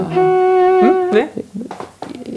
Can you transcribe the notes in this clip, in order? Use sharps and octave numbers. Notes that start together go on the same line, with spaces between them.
F#4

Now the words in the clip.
Ah. Hm? Nee?